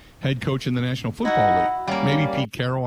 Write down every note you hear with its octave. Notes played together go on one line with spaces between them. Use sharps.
D#4 E4 F#4 D#5 F#5
G3 A#3 C#4 D5 F5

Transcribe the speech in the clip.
head coach in the National Football League. Maybe Pete Carroll.